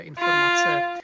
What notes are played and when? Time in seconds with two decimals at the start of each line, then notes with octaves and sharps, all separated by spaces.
0.19 F4